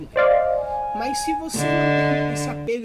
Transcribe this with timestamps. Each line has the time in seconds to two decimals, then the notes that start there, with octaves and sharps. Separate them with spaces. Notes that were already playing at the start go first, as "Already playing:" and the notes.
0.16 C5 D5 D#5 F5
0.58 G#5
1.56 D3 D#5